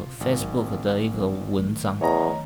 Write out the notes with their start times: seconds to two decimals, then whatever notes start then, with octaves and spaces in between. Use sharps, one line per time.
0.21 G#1
2.01 E2 C#5 D#5 A#5